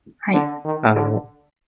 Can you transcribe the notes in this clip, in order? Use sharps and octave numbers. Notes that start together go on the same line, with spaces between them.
D3
D#3
D3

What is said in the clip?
はい。あの、